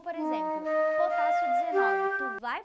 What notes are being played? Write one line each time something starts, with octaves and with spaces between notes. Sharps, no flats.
D#4
D#5
F5
G4